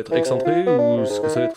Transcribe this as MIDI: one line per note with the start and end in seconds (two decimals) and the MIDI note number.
0.11 0.23 52
0.25 0.42 48
0.44 0.59 65
0.66 0.76 59
0.78 0.93 62
0.96 1.09 48
1.09 1.18 44
1.23 1.34 51
1.35 1.48 64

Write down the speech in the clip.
être excentré ou est-ce que ça va être